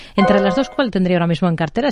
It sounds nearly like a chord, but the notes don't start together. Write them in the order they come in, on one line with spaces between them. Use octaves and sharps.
C6 F#5 C5 D#5